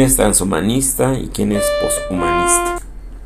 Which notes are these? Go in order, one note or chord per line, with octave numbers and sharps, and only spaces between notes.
D5
F4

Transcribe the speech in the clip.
es transhumanista y quién es poshumanista.